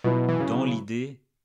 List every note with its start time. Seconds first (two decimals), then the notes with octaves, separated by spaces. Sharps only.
0.04 B2 F#3 B3 E4
0.29 E3
0.40 C#3